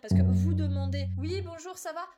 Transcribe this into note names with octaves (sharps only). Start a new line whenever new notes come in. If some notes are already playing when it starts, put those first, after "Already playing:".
F#2